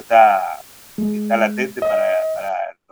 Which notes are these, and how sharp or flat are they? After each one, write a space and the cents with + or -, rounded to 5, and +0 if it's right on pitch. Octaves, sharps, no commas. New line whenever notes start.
G#3 +20
D#5 +35